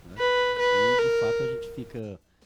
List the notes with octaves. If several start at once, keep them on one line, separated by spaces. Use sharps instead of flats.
B4
B4
A#4